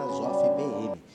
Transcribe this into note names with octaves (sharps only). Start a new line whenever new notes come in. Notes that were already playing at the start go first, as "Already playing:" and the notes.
Already playing: F#3 B3
C#3
G3
D3
A#3
D3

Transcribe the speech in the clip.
a ZOF-BM,